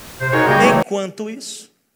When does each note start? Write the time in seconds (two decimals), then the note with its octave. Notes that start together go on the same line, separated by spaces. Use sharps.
0.20 C3 C5
0.33 D#4 F#4 G#4 A#4 C#5
0.48 C#3 G3 A#3 G4 D#5 G5
0.61 E3 F#3 A3